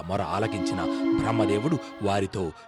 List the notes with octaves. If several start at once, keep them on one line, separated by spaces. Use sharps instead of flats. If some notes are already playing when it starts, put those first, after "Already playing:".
C#4 E4 C6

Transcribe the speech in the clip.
మొర ఆలకించిన బ్రహ్మదేవుడు వారితో